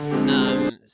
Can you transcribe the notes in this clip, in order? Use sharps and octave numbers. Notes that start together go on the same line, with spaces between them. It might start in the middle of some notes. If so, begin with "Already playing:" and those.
Already playing: D3
F3 G#3 C4 G4
G#3
D4 G#4 C5